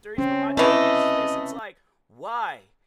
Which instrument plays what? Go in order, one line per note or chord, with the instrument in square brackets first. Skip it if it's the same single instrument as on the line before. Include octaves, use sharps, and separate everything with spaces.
[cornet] C4 [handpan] C#4
[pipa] E3 A3 [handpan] C4 [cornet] D#5